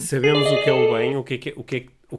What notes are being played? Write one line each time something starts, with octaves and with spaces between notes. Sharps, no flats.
G#4
D5
D#5
G#4
A4